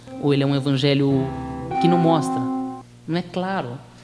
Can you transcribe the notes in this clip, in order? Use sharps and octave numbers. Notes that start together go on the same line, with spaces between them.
C4
D2 C3 E3
C4 F#4 G5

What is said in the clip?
ou ele é um evangelho que não mostra. Não é claro.